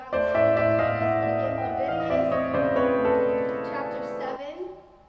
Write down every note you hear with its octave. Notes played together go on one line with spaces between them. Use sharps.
A3 C5 D5
A2 D5 E5
A2 D5 E5
A2 D#5 F5
A2 E5 F#5
A3 D5 E5
A3 D#5 F5
G5
A2 E5 F#5
E3 D#5 F5
D#5
C4 D5 E5
C4 C#5 D#5
C#3 C5 D5
C4 B4 C#5
A3
A4 B4
A3